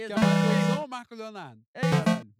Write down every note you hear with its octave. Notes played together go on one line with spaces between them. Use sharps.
A3
E3 G3
E3
D3 F3
F3 A3